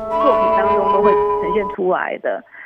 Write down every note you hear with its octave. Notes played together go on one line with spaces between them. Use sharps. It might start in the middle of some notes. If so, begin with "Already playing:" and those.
Already playing: A3
D4 B5
C#6
D4 B5
G#4
G#4
G#4